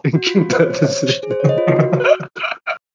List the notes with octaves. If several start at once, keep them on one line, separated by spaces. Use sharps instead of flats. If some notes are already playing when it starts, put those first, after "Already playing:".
F#4
F4
F4
C5
C#5
C5
C#5
C5
G#4
C5
C#5
D#5
F4
F#4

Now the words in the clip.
Tem que untar dos dois